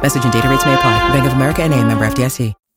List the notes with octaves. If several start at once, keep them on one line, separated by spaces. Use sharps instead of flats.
F4
C#4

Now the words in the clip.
Message and data rates may apply. Bank of America and a member FDIC.